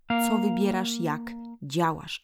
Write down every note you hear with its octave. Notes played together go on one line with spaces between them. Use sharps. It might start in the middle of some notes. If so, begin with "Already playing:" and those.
A#3 F5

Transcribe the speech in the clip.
co wybierasz, jak działasz.